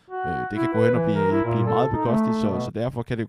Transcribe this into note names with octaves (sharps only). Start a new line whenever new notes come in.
F#4
E4
B4
E3
A#4
E4
A#2
A4
D#4
A3
B2